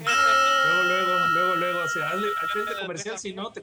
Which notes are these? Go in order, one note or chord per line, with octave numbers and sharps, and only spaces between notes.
E6 F6 A#6 E7